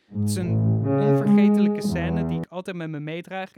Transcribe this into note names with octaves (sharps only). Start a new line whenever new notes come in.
G#2
A1
C#3
G#3
E2